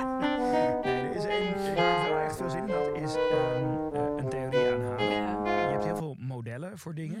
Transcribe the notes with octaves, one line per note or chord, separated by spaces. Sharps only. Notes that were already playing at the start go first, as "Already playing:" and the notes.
Already playing: C4
D4
B3
D#4
B3 G4
G#3
G#4
G3
F3 G#4
D#3
C3
D3 C5
D#3
B4
D#3
D#3
D3
C3
B2 B4
G#2 G#4
F4